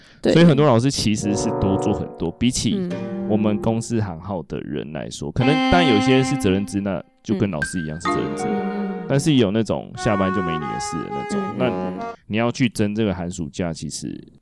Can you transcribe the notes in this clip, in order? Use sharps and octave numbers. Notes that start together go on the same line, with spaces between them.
B2 D3 F#3 A#3 B3
A#2 G3
C4
G6
F#3 G#3 D4 F4 A#4 F5 D#6
F#5
F#4
G#4
G#4
F#2
A#3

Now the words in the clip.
所以很多老师其实是多做很多，比起我们公司行号的人来说，嗯、可能当然有些是责任制，那就跟老师一样是责任制嘛。嗯、但是有那种下班就没你的事的那种，嗯、那你要去争这个寒暑假，其实。